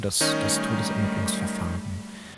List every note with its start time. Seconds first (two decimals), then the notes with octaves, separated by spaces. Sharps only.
0.21 D#3 G3 A3 C#4 D#4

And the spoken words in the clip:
das, das Todesermittlungsverfahren.